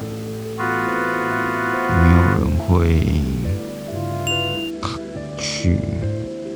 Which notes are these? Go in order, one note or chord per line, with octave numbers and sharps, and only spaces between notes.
B3 F4 F#4
G2 C#3 F4
F7